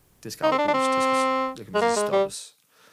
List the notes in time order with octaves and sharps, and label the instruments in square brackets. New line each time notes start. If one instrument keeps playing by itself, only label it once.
[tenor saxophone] D#4
C4
D4
D4
C4
G#3
A#3
G#3
G3